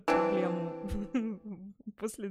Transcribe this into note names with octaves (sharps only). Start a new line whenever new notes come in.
E3 C4 D4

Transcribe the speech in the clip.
проблему, после